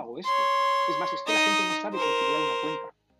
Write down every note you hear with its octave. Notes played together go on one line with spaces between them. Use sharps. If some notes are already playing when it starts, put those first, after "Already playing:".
C#5 C6
D#4 D#5
A#4 C5